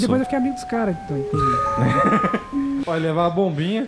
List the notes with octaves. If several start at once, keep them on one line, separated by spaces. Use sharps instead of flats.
F#5
G5
G#4
D#6
C#5
A5
D#6
C6
C#4